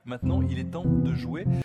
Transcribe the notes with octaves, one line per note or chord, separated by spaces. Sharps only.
F2 C3 G3 C4
E2 C3 E3 B3
C3 F3